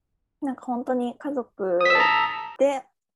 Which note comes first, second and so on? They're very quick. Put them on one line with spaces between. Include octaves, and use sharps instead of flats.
D#6 B6 E6 A5 A#5